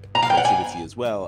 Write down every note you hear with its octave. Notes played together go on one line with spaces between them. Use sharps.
A#5
F5
G5
F#5
G#5